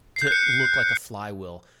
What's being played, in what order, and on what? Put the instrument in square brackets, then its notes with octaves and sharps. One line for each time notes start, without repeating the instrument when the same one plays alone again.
[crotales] C7
G6
F#6
C#7